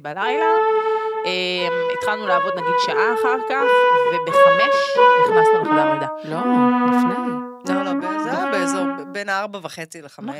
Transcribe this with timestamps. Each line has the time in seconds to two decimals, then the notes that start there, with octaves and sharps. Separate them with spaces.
0.23 A4
1.59 B4
2.26 C#5
2.60 B4
2.94 A4
3.62 B4
4.30 C#5
4.97 B4
5.31 A4
5.65 D#4
6.33 B3
7.68 C#4
8.03 D#4
8.36 C#4